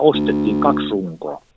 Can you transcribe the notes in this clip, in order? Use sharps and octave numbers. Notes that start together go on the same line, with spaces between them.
D2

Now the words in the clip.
ostettiin kaksi runkoa,